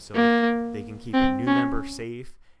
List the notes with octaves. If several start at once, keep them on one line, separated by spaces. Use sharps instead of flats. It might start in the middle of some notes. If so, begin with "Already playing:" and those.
A#3
C4
C#4